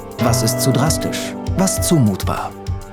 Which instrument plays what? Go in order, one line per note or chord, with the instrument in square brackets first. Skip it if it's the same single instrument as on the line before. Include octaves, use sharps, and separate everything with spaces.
[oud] G2 B2 G#3 [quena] E5
[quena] E5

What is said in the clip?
Was ist zu drastisch? Was zumutbar?